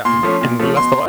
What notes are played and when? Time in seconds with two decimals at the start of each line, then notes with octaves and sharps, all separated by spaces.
0.05 A#2 C6
0.23 F3 A3 C#4
0.41 A#2
0.59 F3 A3 C#4
0.77 B2 C6